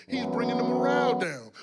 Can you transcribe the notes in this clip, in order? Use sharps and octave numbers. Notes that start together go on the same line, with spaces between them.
F#2 E3 B3 F#4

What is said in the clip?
He's bringing the morale down.